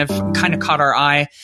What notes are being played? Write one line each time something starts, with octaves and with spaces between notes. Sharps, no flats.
G2
E3
G2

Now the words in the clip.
have kind of caught our eye,